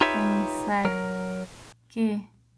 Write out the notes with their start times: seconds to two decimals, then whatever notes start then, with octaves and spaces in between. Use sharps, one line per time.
0.01 D#4 F4 G4 B4 C#5 E5
0.85 F#3 A#4